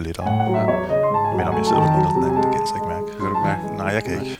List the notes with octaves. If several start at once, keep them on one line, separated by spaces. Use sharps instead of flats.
G#5
A2 F#5
F#5
F#3
E5
E2 C#5
C#3 D#5
C6
G#2 A5
G#5
F#3
F#5
A3 G#5
A5
D#3
A5
F#3
C3
G#5
G#3 A5
G#3
G#3
G#3
F#2 C6
A5
E3
G#5
G#3
G#3
C3